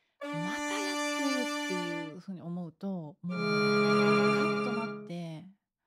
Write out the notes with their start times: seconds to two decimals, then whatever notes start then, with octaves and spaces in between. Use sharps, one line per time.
0.23 D4 D5
3.34 C#3 E3 G#3 D6 F6